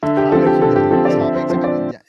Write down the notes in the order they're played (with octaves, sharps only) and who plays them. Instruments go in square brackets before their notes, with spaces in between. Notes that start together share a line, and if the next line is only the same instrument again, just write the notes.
[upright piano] D3 [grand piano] E5
[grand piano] G4
[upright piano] F3 C4 [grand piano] A4
[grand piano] G4
[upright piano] D3 [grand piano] A4
[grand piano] G4
[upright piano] F3 C4 [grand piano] A4
[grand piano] D5
[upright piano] D3 [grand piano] E5
[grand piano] C5
[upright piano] F3 C4 [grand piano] C5
[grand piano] D5